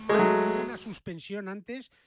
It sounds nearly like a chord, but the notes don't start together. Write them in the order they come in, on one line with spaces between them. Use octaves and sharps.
G#3 A3 F#3